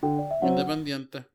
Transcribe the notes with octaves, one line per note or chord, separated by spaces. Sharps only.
D3 G5
D5
E5
F#3 C4 F#5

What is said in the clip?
independiente.